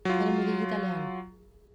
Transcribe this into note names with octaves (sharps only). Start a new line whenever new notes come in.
F#3 F4